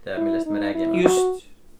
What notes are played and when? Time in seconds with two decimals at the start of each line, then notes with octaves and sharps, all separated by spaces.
0.18 E4
0.46 D#4
0.75 E4
1.04 F#4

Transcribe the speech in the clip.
millest me räägime. just.